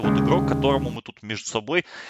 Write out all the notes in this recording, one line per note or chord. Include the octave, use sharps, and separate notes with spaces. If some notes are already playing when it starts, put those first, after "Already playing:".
D#2 C#3 G#3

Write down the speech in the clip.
Вот игрок, которому мы тут между собой